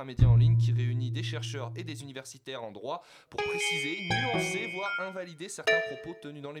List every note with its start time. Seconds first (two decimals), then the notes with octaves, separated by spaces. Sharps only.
0.19 A#2 E4
3.38 G#4 D7 D#7 F#7
3.60 C7 C#7 G7
4.10 A#1 G5 G#6
4.34 E3 F#3 C#7
4.86 F6
5.67 A4 E5 A6 D7